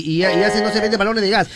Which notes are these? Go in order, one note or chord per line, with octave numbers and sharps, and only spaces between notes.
D#3 D#4 G#4 C5 D#5 F#5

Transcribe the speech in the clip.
y, y haces, no sé, vende balones de gas.